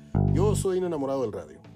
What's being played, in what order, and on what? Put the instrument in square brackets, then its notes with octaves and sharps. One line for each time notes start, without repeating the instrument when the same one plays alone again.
[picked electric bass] G1